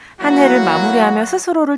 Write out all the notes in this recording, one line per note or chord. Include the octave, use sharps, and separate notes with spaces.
F#3 A#3 E4 F#4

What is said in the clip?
한 해를 마무리하며 스스로를